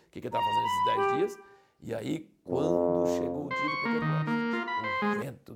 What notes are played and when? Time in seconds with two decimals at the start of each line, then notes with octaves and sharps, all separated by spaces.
0.33 A#5
0.63 B5
0.95 G4
2.48 F2
3.51 C5
3.68 C#6
3.85 A#3
4.02 D#3
4.27 A#3
4.53 F4
4.68 B5
4.84 C5
5.02 G#3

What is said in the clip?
que ele estava fazendo esses 10 dias. E aí, quando chegou o dia de Pentecostes, o vento